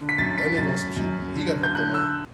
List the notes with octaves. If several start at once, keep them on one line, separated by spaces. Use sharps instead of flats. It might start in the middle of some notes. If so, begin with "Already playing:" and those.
Already playing: D3
B6
F#2 A6
B6
F#2 A6
F#2
D3
G6
D3 F#6
E6